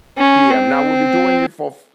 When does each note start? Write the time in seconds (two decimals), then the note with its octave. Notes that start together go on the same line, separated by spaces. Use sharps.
0.18 C#4
0.50 C4